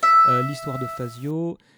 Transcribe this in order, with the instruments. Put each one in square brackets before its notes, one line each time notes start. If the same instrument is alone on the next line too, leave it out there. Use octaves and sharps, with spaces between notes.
[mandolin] E5